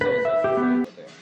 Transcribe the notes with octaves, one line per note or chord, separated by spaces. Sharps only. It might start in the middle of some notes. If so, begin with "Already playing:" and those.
B4
E5
G4
B3